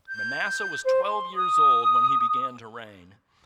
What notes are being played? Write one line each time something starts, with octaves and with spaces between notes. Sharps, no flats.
G6
C5
C6
D#6